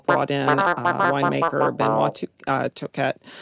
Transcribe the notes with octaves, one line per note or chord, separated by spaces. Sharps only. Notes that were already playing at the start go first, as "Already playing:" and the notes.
F3
D3
G3
F3
F3
G3
F3
F3
E3
D3
A2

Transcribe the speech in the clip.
Brought in a winemaker Benoit uh, Touquette,